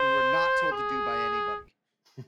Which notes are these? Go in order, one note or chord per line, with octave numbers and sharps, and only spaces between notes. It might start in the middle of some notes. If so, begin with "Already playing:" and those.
Already playing: C5
G#4